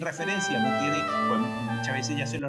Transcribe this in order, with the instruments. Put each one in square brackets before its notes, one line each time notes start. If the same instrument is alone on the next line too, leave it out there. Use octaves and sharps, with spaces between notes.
[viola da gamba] G3 [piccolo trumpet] G5
[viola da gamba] A2
[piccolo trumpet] E5
[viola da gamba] G2
[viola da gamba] A2 [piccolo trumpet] D5
[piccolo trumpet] A5
[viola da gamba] A#2
[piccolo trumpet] G5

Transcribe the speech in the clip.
referencia, no tiene, pues muchas veces ya se lo